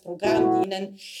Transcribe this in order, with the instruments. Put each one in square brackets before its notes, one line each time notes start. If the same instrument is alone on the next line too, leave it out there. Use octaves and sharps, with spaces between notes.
[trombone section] B2 A3 E4 [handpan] F#4
[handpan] F#4